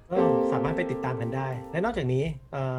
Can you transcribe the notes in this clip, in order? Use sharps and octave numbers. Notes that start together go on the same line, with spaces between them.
A#3 C4 G4 A4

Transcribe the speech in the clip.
ก็สามารถไปติดตามกันได้ และนอกจากนี้เอ่